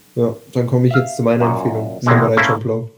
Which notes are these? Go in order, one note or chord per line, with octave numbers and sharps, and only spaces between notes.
E5 F5
F#2 A#2
B1 E2 C3 E3 G#3
A3 A#3 C#4 E4 C5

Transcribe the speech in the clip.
Ja, dann komme ich jetzt zu meiner Empfehlung. Mhm. Samurai Champloo.